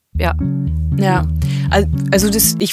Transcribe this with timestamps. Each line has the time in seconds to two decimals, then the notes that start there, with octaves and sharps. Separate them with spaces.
0.15 D#2
0.41 C#3 F#3 C#4
0.66 D#2
0.91 C#3 F#3 C#4
1.17 D#2
1.42 C#3 F#3 C#4
1.67 D#2
1.92 C#3 F#3 C#4
2.17 A1
2.44 E3 A3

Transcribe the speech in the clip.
ja. Ja, also das, ich